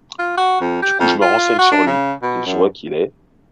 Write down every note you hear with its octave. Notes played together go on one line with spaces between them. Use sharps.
F4
F#4
F2
G4
F2
F4
F#4
D4
C#3
B2
F#2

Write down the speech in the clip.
du coup je me renseigne sur lui et je vois qu'il est,